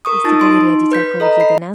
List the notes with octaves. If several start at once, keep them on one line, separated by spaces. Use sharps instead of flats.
A#4 C#6 D#6
D#4 F4 A5 D#6 A6
D#4 C6 D7
B4 G6 B6
A4 D#5 A#5 B5
B5 C7